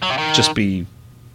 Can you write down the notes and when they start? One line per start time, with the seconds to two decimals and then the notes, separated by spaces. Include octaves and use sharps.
0.02 F#3
0.10 C3
0.18 D#3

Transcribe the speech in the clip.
just be